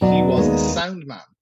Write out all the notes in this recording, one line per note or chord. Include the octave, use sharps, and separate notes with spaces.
E2 B2 F#3 D5
D#2 D#3 G#3 B3